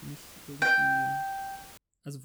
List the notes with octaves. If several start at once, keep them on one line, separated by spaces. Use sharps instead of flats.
G5